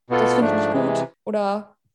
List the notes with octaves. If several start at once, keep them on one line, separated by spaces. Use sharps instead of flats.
B2 B3 F4 A4
G#2 F3 A3 D4
C3 E3 G#3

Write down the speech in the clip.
das finde ich nicht gut oder